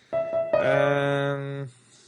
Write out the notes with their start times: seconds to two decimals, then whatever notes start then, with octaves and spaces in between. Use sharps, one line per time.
0.13 E5
0.33 E5
0.53 D#5
0.73 D5